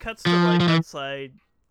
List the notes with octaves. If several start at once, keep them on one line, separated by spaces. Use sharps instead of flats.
F3
F3
E3